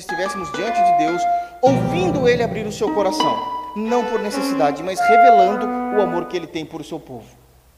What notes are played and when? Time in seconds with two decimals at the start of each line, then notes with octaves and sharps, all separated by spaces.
0.09 G#5
0.26 D6
0.54 B4
0.67 F4
1.07 F5
1.66 G#1 C#2 B2 E3 F3 G4 A#4
2.87 D#4
3.20 B5
3.85 A4 B4
4.33 C4 C#4
4.97 F5
5.45 B3